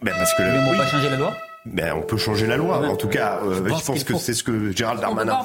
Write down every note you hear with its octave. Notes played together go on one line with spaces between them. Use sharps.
E5
D#3 F3 G3 A4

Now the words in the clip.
Ben parce que le, mais on ne pas changer la loi? Ben, on peut changer la loi. En tout cas, euh, je pense que c'est ce que Gérald Darmanin.